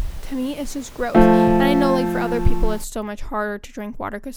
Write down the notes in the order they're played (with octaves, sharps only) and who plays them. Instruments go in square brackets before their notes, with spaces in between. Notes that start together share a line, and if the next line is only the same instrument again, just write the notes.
[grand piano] F3 [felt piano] A3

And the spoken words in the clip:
to me it's just gross. And i know like for other people it's so much harder to drink water because